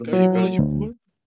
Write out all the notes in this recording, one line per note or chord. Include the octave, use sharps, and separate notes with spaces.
F#3
D2